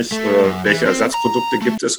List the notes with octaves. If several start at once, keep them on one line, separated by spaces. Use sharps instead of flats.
A3
F#2
E3
C4
A#5
A3